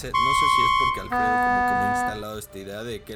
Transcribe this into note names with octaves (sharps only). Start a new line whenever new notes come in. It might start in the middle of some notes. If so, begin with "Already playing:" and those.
C6 C#6
B3